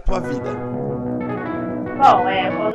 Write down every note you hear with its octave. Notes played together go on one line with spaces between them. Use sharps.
B2
B2 B4
B2 G#4
B2
C#2
B2
B1
B1 A4
G#4
B1 F#4
E4
B1
B1
B1 F#4
A4
B1 B4
B1 B4
B1
D5
E3 C#5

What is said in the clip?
tua vida. Bom, é, quando